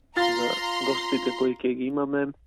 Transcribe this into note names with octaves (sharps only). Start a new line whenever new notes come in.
F4 F5 A#5 C6 A6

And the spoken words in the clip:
за гостите кои ќе ги имаме,